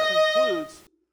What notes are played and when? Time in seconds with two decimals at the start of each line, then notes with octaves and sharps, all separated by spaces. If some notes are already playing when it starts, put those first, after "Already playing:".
Already playing: D#5